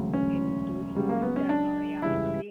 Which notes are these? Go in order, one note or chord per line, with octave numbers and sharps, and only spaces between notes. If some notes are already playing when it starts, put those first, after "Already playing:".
Already playing: E1 D2 C#3 F#3
C#4
C#2 C#3 F#3 G3
A#3
B3
C#4
D4
C#2 C#3 E3 G3 E4